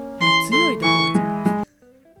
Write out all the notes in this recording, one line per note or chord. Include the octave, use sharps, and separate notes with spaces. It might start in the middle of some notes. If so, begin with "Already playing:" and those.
Already playing: A#3 C#4
E3 C6
A3 C6
E3 C#6
G#3
G#3